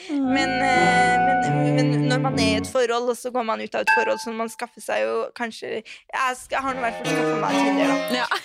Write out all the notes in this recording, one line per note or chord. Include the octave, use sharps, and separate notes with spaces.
A1 F#5
F3 G3
B3
D3 D4
F#2 A3
A5 G6 G#6
F2
D#3 B3 C#4 E4
F#3 G3 A3 C#4
F3 C4 D#5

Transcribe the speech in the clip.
Mm. Men, eh, men, men når man er i et forhold, og så går man ut av et forhold, så man skaffer seg jo kanskje Jeg, jeg har nå i hvert fall skaffa meg Tinder, da. Ja.